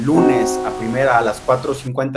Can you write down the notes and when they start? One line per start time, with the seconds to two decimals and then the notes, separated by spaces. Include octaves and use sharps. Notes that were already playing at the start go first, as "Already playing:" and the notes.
0.14 C4 D#4 F#4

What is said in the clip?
lunes a primera a las 4.50